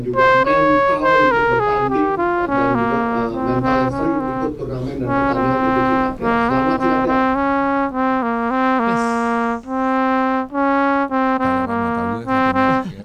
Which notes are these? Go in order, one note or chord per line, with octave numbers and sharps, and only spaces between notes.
C5
C#5
C5
A#4
G#4
G4
F4
C#4
A#3
C4
C4
C#4
C4
C#4
C4
A#3
C4
C4
C4
C#4
C4
A#3
C4
A#3
C4
C#4
C4
C4
A#3
C4
C4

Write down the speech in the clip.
juga mental untuk bertanding eh, dan juga eh, mental yang sering ikut turnamen dan pertandingan itu Cing Abdel. Selamat Cing Abdel. Wes. Tatapan mata gue katanya ya,